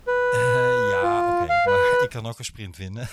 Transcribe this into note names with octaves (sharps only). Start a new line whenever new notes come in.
B4
F4
F5
B4